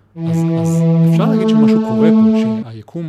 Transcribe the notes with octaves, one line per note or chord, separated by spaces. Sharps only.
E3
A3